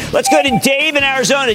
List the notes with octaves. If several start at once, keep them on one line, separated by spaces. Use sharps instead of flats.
G5
F#5
G5